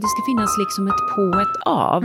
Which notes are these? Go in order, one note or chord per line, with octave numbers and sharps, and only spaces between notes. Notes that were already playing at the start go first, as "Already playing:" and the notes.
C6
E6
D#6
D#6
E6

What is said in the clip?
Det ska finnas liksom ett på ett av.